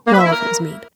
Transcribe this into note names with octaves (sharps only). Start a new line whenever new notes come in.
A#3
B4
E5
E4
A#4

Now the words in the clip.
Well, if it was meat.